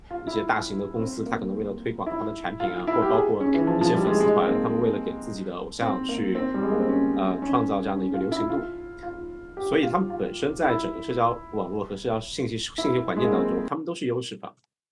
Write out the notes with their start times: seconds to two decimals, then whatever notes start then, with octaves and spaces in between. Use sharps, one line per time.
0.11 F4
0.27 E4
0.99 C4
1.26 A#3
2.06 E4
2.60 F4
2.87 E4
3.02 G4
3.13 G#4
3.40 C#4
3.54 E3
3.67 F3
3.81 F3
3.94 G3
4.07 G#3
4.20 G#3
4.42 C4
4.47 A#3
5.82 C4
6.09 A#3
6.35 C4
6.54 G3
6.63 G#3
6.72 A#3
6.80 C4
6.89 C#4
7.42 C#4
7.96 C#4
8.14 F4
8.32 E4
8.50 F4
9.03 F4
9.57 G4
9.83 F4
10.10 F4
10.64 E4
12.78 E4
13.16 G#3
13.25 A#3
13.32 C4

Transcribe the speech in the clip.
一些大型的公司，他可能为了推广他的产品啊，或包括一些粉丝团，他们为了给自己的偶像去。呃，创造这样的一个流行度，所以他们本身在整个社交网络和社交信息信息环境当中，他们都是优势方。